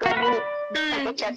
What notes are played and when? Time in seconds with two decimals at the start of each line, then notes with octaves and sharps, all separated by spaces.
0.06 F#4
0.11 A#4
0.17 B4
0.22 B5
0.28 D5